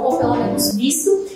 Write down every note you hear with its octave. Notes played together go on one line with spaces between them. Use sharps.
E4
A#1 D4
G3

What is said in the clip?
ou pelo menos visto.